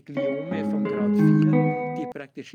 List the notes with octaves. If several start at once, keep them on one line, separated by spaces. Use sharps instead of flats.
C#4
G#2
G#3
D#3
B3